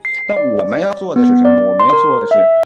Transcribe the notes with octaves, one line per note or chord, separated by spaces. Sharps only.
C7
D5
B3
D5
C6
A#4
E5